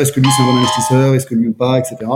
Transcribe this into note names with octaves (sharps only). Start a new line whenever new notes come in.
D5 G#5 A5 B5 C6
D#5 G#5 A5